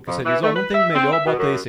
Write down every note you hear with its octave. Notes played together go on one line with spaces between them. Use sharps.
F2
E3
A3
B4
E5
C4
E5
B2
F#2